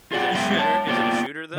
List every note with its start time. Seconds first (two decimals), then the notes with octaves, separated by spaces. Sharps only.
0.11 F4 G#4 D5 F#5 G5
0.35 F#2 G#3 B3 E5 G5 C6
0.58 C#5 A5
0.87 A#3 B3 F4 C5 D5 G5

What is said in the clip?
is it a shooter? is it a shooter then?